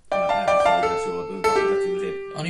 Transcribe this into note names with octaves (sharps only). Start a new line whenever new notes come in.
D5 G5
F5 A5
D5 G5
G5
F5 A5
A4
A4
G4